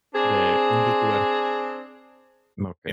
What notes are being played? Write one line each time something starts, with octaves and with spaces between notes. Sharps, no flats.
C4 D4 G#4